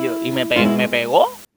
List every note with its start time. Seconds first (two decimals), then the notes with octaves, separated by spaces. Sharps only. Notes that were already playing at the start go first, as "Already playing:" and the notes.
Already playing: E4
0.56 B2 G#3 F4
0.65 E4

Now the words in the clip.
yo, y me, pe me pegó,